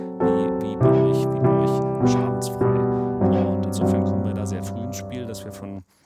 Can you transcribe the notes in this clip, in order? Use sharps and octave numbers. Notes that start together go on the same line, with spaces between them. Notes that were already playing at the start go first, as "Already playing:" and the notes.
Already playing: F#3 C4 A4
F#3 C4 F#4 A4
C3 E3 G3
C3 E3 G3
B2 G3 B3
B2 G3 B3
G2 F#3 C4
G2 F#3 C4